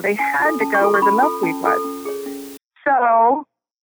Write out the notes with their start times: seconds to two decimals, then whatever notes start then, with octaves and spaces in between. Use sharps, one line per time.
0.19 C#4 G#5
0.40 F4 A4
0.61 C#4 A5
0.75 C#6
0.81 F4 A4
0.94 C#6
1.02 C#4 B5
1.22 F4 A4
1.43 C#4 A5
1.64 F4 A4
1.85 C#4
2.05 G#4 C#5
2.26 C#4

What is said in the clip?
They had to go where the milkweed was. So